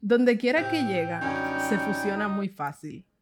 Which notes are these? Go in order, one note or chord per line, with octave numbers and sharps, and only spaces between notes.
A2 C3 G5
F#2 D3 G3 C#4 D#4
D#4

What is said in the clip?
donde quiera que llega, se fusiona muy fácil